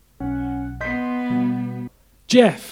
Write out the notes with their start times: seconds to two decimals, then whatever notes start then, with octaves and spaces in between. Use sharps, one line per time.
0.20 B1 C#4 F#5
0.81 B3 D#5 C6 G6 B6
1.30 B2 G3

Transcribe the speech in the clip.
Jeff,